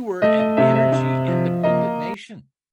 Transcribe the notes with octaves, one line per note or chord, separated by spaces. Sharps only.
A3 D#5
D#5
C3 E5
E5
C3
F3
A#3 D#5